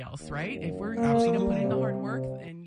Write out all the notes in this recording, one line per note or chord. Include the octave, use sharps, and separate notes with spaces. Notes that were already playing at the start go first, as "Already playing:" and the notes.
D#2
F#2
A#3
G3
C3
C3